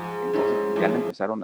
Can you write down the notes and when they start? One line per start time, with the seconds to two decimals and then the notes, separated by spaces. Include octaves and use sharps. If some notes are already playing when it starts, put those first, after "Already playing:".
Already playing: G#2 F3
0.34 G#2 G#3 C#4 E4
0.76 A2 F3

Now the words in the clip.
Entonces, pues ya le empezaron